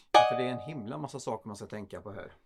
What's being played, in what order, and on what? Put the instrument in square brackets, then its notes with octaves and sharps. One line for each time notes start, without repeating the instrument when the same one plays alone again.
[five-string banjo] D5 D#5 F#5 G#5